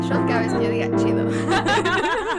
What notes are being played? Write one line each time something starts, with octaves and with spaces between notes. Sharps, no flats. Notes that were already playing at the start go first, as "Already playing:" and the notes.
Already playing: A2 F3 C4
A2 F3 C4
A2 G3 A#3
A2 G3 A#3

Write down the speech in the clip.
Shot cada vez que yo diga chido.